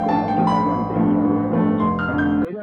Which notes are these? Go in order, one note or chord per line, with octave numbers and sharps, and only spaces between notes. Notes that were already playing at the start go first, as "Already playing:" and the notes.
Already playing: G2 F3 A3 F5 G5
A1 A5
G5
G2 F3 A3
B5
A1
G2 F3 A3
A1
G2 F3 A3
F1 C6
F6
F2 D3 A3
G6